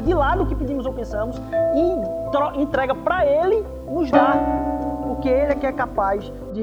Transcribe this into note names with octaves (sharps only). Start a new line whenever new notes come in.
G#1
E5
C#4 D4 C#5 D#5 F#5 A5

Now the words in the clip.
de lado o que pedimos ou pensamos e entrega para ele nos dar, porque ele é que é capaz de